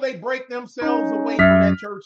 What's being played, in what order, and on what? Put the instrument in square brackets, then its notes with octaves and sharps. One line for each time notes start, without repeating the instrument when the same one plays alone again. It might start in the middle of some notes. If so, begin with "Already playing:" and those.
[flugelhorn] C#4 [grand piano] D#4
[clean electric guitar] F#2 [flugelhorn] E5 [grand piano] F6 B6